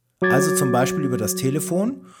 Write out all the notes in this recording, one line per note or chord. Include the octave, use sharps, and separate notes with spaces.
F#3 F#4 D6 G#6 A6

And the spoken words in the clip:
Also zum Beispiel über das Telefon